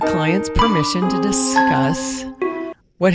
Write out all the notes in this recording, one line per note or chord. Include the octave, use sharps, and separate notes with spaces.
D#4 A#4 A5
D4 B5 D6
C4 G#4
A5 G#6
E4 F#4